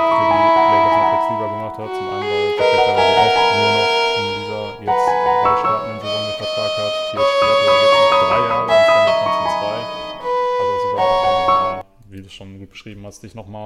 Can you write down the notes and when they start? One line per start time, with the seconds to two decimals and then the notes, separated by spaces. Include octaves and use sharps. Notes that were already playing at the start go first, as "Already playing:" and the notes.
Already playing: E4 A#5 B5 D#6
0.11 A#5 C#6
0.31 G#5 B5
0.56 F#5 A#5
0.82 A#5
0.92 G#5
1.02 F#5 A#5
1.84 F#4
2.21 G#4
2.59 A#4 B4 D#5
2.78 D#5 F#5
2.97 A#4 E5 G#5
3.17 F#5 A#5
3.36 G#5 B5
4.88 B4 F#5 A#5
5.07 G#5 B5
5.26 F#5 A#5
5.45 C#6 E6
5.64 C#5 C#6 E6
6.03 D#5
6.41 D#5
7.17 C#5 B5 D#6
7.42 B5 D#6
7.67 B5 D#6
7.92 A#5 C#6
8.12 B5 D#6
8.31 B5 D#6
8.50 B5 D#6
8.69 E5 G#5 B5
8.88 B5 D#6
9.07 D#5 A#5 C#6
9.26 A#5 C#6
9.45 G#5 B5
10.21 B4
10.98 C#5 F#5 A#5
11.23 F#5 A#5
11.48 C#6 E6